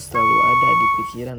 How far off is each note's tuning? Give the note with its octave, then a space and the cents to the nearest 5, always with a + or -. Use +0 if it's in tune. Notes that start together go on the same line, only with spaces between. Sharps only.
C#6 +0